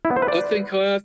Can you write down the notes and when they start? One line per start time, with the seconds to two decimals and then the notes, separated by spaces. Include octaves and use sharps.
0.05 E4
0.11 B3
0.16 C5
0.22 B4
0.28 D5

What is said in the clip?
I think I have.